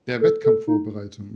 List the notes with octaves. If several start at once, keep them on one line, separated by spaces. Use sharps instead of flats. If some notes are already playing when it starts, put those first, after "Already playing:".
A4
A4
D#4